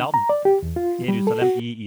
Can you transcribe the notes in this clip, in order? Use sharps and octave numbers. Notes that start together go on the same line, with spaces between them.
A#5
D5
G4
E2
F4
G3
A4
F#4